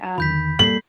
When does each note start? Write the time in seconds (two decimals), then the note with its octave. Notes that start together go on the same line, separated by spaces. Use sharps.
0.18 E2 D3 D#3 B5 G6 B6
0.59 G3 A#3 A4 B6 C7 F#7